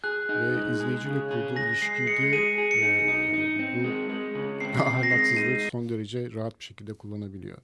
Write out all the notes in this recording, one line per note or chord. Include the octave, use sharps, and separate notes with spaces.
G#4 F#6
D#4
G#3
G#4
C#3
G#4
G#4 A#6
G#3 C7
G#3 C#7
G#4 D#7
G#4
C#7
D#4
D#4
D#4
C4
G#3
G#3
C#3
C4 C7
C4 C7
A#6
G#3 C7
D#4 D#7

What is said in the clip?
ve izleyiciyle kurduğu ilişkide bu ahlaksızlığı son derece rahat bir şekilde kullanabiliyor.